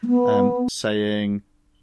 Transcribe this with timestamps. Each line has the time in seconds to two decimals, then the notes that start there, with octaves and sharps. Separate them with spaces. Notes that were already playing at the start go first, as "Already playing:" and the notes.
0.03 A3
0.07 B3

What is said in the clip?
um, saying,